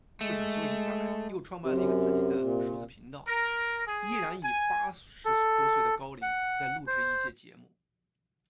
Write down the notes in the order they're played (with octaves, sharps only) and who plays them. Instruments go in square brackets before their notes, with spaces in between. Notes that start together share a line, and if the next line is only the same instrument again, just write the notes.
[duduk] G#3 [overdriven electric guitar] A3
[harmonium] F#2 [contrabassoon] C3
[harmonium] A#2
[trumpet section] A#4
G#4
G#5
[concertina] A4
F#5
C5